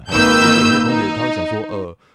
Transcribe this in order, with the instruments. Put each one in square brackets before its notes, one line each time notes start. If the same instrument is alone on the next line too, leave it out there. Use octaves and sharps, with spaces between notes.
[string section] G#1 D#3 A#3 B4 E6 G6
D#4